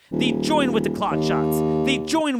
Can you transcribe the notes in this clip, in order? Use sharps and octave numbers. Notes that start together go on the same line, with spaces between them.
D#1
D#2